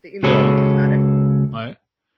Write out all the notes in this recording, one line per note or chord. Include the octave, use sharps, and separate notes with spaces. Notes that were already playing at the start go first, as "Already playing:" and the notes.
C#2 F#4 G#4 A4 C#5 B5